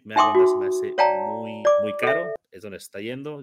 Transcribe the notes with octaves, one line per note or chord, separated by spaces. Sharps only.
D#4 E5 G5 C6 D6 D#6
F#4
C#5 D5 F5 G5 A5 A#5
D5 D6
A4 E5